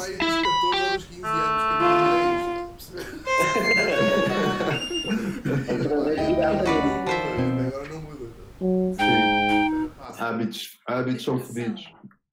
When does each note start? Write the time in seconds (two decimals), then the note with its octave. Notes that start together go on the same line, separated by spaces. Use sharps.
0.22 E4
0.45 B5
0.74 G4
1.24 A3
1.82 F4
3.27 C5
3.63 C7
3.92 C#5
4.31 F#4
4.73 F7
6.18 D2 E4 D#5 G5
6.65 C#4 F#4 B4 D5
7.06 D#3 F3 C5 E5
7.37 B2 C4
8.61 F#3
8.99 G#2 D#4 G5
9.49 D#4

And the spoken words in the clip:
pai dos 14 ou dos 15 anos que a minha vida é isto, estás a perceber? e até agora não muda, e até agora não muda. Sim? Pá, hábitos, hábitos são fodidos.